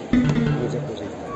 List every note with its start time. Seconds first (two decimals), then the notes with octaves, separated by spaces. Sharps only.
0.13 B3
0.24 D3
0.35 A#3
0.46 D3